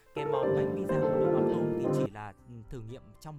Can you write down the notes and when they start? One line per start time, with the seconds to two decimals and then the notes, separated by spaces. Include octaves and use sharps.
0.17 A4
0.25 A#4
0.33 C5
0.42 A1 G2 D3 G3 D5
0.89 G2 D#3 A#3 D4 C5
1.02 A4
1.13 G4
1.25 F4
1.37 A2 G3 A#3 D#4
1.84 D3 G3 C4 D#4